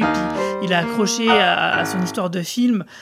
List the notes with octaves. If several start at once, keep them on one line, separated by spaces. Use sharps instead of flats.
D#2 D#4 F5
G3 C5
A#3
D5 F5 F#5 A#5 D#6
G#1 F#5 F#6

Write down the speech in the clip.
et puis il a accroché à, à son histoire de film,